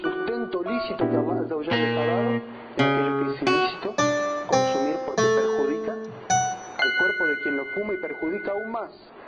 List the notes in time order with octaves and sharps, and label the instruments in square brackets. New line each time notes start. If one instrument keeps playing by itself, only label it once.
[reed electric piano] F#4 D6 F#6
E5 C#6 F6
A#2 B3 D4 E4 F#4 G4
[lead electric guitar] A#2 A#3
[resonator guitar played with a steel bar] C#3
F#4
[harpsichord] D4
C4
A3
F#5
[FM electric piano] F#6 C7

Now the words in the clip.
sustento lícito que Allah les ha dado en aquello que es ilícito consumir porque perjudica al cuerpo de quien lo fuma y perjudica aún más